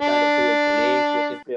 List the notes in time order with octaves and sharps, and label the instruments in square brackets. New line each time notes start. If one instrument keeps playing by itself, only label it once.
[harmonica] D4